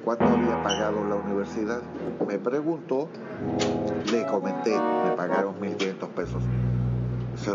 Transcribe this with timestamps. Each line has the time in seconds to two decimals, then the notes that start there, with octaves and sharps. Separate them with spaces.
0.20 E2 G#3 A#3 B3
3.33 E2 G#2 C3
4.13 C#3 E5
4.38 B3 C#4
4.69 A#3 D#4 F#4 D5
5.28 G#3 A#3 C4 E4 A#4 C#5
5.46 G#2
6.21 B1